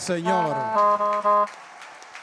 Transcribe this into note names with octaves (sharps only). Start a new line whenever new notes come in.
A3
A3
G#3
G#3
G#3